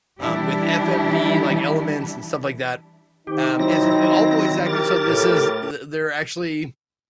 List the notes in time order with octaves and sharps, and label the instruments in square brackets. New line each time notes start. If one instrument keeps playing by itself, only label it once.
[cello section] E3 G3 D4 E4 G4
[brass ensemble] D#3 C4 D#4 [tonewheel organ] G4
[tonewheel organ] F#3 E4 A#6
G4 A#4 A6
[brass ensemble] A2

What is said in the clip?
um, with FMV like elements and stuff like that. Um, it's all voice acted, so this is they're actually,